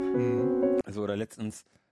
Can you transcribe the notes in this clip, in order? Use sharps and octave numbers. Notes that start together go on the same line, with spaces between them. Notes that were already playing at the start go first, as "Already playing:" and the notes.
Already playing: C#4 F#4 C#5
B3 B4
C4 C5
C5
C#4 C#5